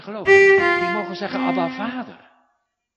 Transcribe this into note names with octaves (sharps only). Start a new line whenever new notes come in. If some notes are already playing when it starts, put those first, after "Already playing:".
G4
F4
C4